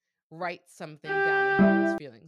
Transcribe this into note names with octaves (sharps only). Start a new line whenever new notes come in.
G4
G3 E4